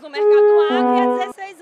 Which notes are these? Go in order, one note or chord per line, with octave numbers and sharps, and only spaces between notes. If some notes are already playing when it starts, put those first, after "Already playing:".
G#4
B3